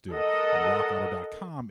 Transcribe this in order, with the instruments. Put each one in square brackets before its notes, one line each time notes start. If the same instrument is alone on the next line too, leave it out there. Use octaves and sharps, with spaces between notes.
[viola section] A4 A#4 D#5 F#5